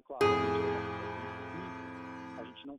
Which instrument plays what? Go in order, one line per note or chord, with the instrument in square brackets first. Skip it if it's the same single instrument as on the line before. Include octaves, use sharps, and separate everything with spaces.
[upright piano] F2 A2 [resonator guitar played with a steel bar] G#4